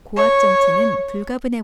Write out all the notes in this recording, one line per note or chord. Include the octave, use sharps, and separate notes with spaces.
C#5